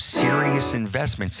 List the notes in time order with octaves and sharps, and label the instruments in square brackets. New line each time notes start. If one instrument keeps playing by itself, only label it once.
[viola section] F#3 B3 E4 G#4 [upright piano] D4 D5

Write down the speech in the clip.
serious investments